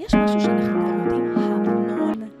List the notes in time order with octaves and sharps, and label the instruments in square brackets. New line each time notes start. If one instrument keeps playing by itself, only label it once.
[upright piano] G#3
A#2
F3
A#2
G#3
A#2
D#4